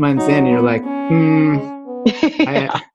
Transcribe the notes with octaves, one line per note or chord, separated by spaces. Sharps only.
F#3 D#4
B3
C#4
G#3
B3